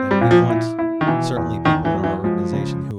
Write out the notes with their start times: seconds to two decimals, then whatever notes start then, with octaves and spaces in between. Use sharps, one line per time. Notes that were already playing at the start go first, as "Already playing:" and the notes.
Already playing: C4
0.11 G3
0.21 A#2
0.31 F3
0.50 E4
0.79 E4
1.01 D#3
1.07 B2 E3
1.37 E2
1.65 E2 D#3
1.85 E3
1.94 F#3
2.04 E3
2.24 F3 G#3
2.53 C#3